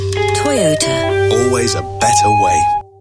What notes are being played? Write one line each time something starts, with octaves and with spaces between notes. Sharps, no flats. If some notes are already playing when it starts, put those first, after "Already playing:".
G#4
D#5
E4
G4
G#5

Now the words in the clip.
Toyota. Always a better way.